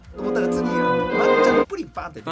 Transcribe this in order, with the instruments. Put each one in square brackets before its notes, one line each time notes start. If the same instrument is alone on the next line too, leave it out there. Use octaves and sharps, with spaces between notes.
[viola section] F3 B3 D4 G#4
B4
D#3 G#3 B3 D4 C5